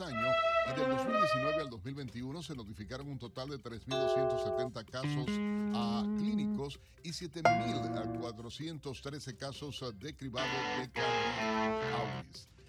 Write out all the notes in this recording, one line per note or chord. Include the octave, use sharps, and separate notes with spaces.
E5
C4
D#5
F#4 G#4 E5 G5 C6 D6
D3
G#3
E2 A#2 F5
D3 B3
A#2 C4 G#4 A#4 G#5
A2 A3
C2